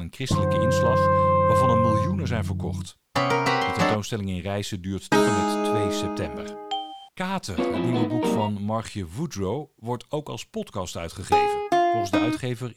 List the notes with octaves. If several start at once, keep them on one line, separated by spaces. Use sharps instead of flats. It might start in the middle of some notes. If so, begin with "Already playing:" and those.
F#2 D3 E3 C5
C3 B3 C#4
A#4
C4 F#4 G4 B4 A#5
C6
F#3 G#3 D4 F#4 A4
G#3 D#4 E4 G#4
C4 F4 B4 C#5
F3 G3 C4 C#4 E4
D#3 A3 B3 E4
D#4
C3 F#3 G3 A#3 D#4 A#4
E5 A#5
G#4
F4
D#4